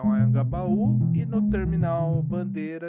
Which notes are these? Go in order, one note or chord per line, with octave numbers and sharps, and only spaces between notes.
G#3
B2
C4
C#2
G#3
B2
E3
C3
G#3
C2
E3
C3
D#3
C3
G3